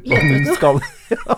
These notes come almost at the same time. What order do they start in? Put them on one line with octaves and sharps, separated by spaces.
C#7 A#6 D7